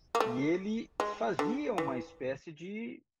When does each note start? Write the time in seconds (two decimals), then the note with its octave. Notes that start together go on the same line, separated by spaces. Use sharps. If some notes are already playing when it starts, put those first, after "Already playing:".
0.15 A#3
0.20 A3
1.00 G#3
1.39 D3
1.78 E3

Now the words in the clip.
e ele fazia uma espécie de